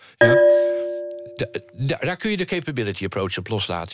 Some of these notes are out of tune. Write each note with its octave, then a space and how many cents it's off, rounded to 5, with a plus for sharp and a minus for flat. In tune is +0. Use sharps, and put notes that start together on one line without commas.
F4 +10 D5 +0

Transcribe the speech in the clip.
Ja? Daar kun je de capability approach op loslaten.